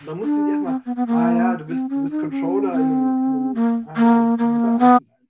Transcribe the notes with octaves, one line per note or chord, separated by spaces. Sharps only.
D4
C4
B3
B3
A#3
C4
C#4
D#4
C#4
C4
A#3
A#3
A#3
B3